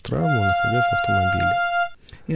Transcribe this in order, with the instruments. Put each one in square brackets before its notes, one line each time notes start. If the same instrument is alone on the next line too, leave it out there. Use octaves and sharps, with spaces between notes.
[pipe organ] F5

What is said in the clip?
травму, находясь в автомобиле. И